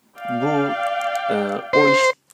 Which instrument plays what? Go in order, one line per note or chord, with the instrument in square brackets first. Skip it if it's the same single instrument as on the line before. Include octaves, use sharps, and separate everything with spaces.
[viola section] D5 F5 G5
[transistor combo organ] C5